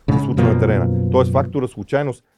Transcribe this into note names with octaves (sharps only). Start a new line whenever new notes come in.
G#2 C#3
F#2 B2 F3 A#3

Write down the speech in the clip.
се случва на терена. Тоест, фактора случайност